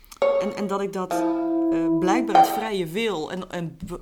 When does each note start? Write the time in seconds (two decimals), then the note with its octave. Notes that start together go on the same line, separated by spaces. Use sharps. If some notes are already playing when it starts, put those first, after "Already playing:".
0.22 C#5
1.11 F3 E4
2.35 G5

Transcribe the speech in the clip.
En, en dat ik dat blijkbaar uit vrije wil en, en